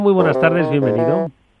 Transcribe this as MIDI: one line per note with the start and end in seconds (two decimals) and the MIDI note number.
0.19 0.31 42
0.35 0.54 48
0.58 0.73 51
0.82 0.97 44
0.98 1.22 52